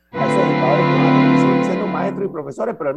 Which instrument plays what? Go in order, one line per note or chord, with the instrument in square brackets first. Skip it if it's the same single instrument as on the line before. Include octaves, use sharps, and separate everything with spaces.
[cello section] D3 F#3 A3 C4 F4 B4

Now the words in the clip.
a esos educadores que van a tener que seguir siendo maestros y profesores, pero al